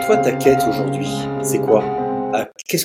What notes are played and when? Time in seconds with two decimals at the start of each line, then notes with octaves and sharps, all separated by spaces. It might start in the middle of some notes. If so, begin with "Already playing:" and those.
Already playing: C3 C4 F5
0.14 C#3
0.45 C4 F5
0.75 C#3
1.06 G#3
1.36 C3
1.67 G#3 F#5
1.98 C4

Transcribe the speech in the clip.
toi, ta quête aujourd'hui, c'est quoi? Qu'est-ce